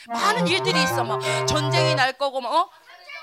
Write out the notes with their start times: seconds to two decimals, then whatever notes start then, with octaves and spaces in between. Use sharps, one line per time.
0.08 A#3
0.19 G3 F4 A#4 F5
0.37 F3
0.48 A#2
0.53 C3
0.65 D#3
0.71 F3 D#4 C5 G5
0.89 A#2
1.06 C3
1.23 C3 C4 D#4 A#4 F5
1.76 C4 G4 C5 D#5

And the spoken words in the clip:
많은 일들이 있어. 막 전쟁이 날 거고 뭐 어?